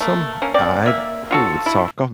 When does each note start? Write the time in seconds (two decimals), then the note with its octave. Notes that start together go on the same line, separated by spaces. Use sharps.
0.01 A3 A#3
0.42 A#3 C#4
0.54 C4 D5
0.86 A#3 E5
1.31 F4 F#4 A4
1.66 E4